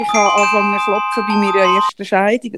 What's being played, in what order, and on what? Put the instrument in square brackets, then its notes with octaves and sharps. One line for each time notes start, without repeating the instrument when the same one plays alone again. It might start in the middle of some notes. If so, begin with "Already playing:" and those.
Already playing: [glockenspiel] G#5
D#6
C7 D7
C6
D7 E7
G6
G#5
D#6
C6
G6
A5
D#6
C6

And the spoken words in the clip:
Ich habe angefangen klopfen bei meiner ersten Scheidung.